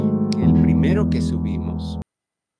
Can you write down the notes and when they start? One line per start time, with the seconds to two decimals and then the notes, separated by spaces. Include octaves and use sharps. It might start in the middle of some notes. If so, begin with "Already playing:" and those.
Already playing: G#2 D#3 F#3 A3
0.42 E2 D#3 G#3